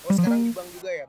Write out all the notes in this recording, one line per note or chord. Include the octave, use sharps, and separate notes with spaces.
G3
F3
A#3